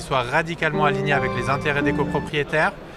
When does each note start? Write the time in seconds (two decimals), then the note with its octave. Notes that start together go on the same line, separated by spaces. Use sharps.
0.73 D#3 G3
1.12 A1 C5 G5 D6
1.81 D2 F3 D4 A5